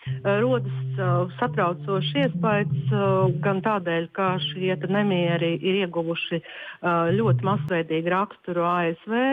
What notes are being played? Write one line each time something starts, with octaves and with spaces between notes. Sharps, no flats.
C3
D3
E3
F3
D3
C3
C3
D3
D3
C3
B2
D3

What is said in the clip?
rodas uh, satraucošs iespējas uh, gan tādēļ, ka šie nemieri ir ieguvuši ļoti masveidīgu raksturu ASV,